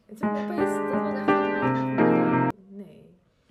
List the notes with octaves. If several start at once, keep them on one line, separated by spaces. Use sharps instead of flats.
G#3
D4 G4
G#3
D4 G4
C3
F3 A#3 D#4 G#4
C3